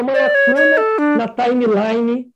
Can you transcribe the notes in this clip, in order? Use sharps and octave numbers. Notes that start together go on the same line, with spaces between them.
D5
C#5
C#5
A4
D4